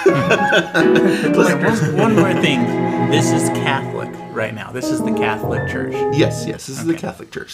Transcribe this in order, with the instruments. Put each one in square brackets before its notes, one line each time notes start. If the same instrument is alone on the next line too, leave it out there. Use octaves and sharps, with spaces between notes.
[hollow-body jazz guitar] F2 C#5
G#5
G#3 A#3 B3 E4 F#4
F3 D4
A#4
[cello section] B2 F3 E4 G#4
[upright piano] D#4
A3
G#4
A5
F#1
A6
C3
G#4
D#1
D#5
A#3